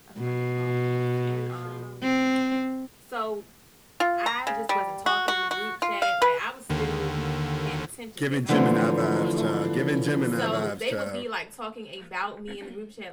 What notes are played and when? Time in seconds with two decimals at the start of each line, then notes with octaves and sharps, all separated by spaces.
0.17 B2
2.03 C4
4.00 F4
4.26 A#5
4.47 C#3
4.69 G3
5.06 F#4
5.28 F#4
5.51 F#4
5.82 F4
6.02 F5
6.22 B4
6.70 D#2 D3 D#3
8.49 D3 E3 F3 A3 B3 A4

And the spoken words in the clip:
a friend with podcast, and um, so I just wasn't talking in the group chat. Like I was still paying attention. Giving because I didn't see Gemini vibes, going child. Giving Gemini So vibes, they would be like talking about me in the group chat,